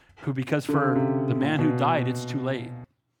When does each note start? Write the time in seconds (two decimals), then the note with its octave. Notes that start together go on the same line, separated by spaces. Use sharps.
0.69 D3
0.73 C#3
0.95 C3
1.42 A#2
1.59 B2